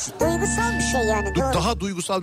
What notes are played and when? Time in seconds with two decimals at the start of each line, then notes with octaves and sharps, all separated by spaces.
0.21 C#2 G#2 A#3 D4 A#4 A5